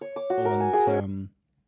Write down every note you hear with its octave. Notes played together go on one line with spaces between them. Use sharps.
C#5
D6
F#4
A#4
G#5
G#4
C#4